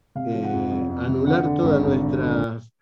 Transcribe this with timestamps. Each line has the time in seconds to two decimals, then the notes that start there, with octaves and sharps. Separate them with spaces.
0.15 C3 F5
0.34 F3
0.43 F#5
0.53 F2
0.71 F2
0.89 F2
1.08 C3
1.27 D3 F#5
1.45 D3
1.64 G#1
1.83 G#1
2.01 D3
2.20 D3